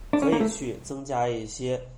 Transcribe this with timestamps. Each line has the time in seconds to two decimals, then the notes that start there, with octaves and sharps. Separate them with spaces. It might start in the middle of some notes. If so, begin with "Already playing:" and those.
0.13 D4
0.22 C#4
0.32 A#3
0.40 A3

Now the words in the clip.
可以去增加一些